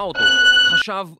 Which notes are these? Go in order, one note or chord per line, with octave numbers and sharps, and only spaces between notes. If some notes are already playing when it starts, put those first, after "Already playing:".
F#6